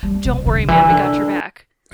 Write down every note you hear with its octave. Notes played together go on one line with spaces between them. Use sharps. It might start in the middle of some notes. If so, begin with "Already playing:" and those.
G3
C3
D3
E3
D3